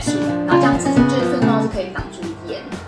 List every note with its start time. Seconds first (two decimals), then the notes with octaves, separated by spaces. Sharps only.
0.06 C#3 D4
0.29 F3
0.51 C#3 F4
0.63 C#4
0.75 F3
0.86 C#4
0.96 C#3 B3
1.19 F3
1.42 C#3 A3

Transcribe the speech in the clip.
是，然后这样自就是最重要是可以挡住烟。